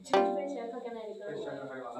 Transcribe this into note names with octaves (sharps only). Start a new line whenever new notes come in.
G3 F4